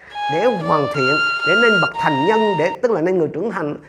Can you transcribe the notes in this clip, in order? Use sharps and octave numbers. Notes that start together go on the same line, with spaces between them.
G#5
D5
F6
F6
A#5